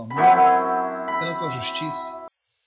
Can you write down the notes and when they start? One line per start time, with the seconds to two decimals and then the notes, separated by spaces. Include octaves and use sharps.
0.10 B5
0.17 F#2 F#3 C4 E4 A5
1.08 B5